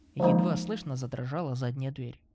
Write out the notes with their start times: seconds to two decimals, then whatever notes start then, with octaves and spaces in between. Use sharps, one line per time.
0.20 F3 G#3 A#3 D#4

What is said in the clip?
Едва слышно задрожала задняя дверь.